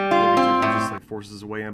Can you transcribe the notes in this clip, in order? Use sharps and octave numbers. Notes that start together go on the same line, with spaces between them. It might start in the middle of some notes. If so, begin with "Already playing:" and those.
Already playing: G3
F4
C4
A2